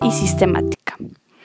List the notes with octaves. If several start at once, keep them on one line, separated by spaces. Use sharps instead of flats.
D3 E4 G4
F2
F2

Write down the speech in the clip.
y sistemática.